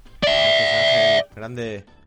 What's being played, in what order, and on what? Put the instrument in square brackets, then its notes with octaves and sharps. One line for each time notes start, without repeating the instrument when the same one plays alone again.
[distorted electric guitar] D5 E5